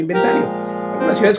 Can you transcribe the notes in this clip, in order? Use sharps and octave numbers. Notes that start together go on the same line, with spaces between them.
A#2 F3 G#3 G4 A#4
C4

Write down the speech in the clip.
inventario. Algunas ciudades